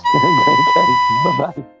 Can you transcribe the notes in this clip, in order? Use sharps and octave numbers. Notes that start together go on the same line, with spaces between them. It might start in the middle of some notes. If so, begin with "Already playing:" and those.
B5